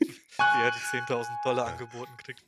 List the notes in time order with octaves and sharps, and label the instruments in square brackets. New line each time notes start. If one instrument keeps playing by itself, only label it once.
[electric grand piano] G#5 C#6 F#6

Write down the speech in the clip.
Wie er die 10.000 Dollar angeboten kriegt.